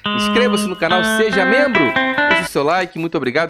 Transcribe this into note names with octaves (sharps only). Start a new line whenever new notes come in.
G#3
A3
C4
E4
C4
D4
E4